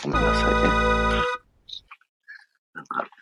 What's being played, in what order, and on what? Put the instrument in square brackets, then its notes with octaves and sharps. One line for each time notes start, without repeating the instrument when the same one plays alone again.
[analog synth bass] A1 [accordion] B4 D#6